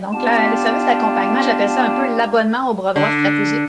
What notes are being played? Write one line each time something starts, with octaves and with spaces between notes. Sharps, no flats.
B3 D4 F4 G4 A5
D3